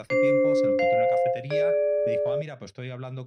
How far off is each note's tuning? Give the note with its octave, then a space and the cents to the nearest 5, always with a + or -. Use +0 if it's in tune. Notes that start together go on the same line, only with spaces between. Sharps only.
D4 -25 C5 +0
C5 -5 F5 +0
G#4 +15 D5 +0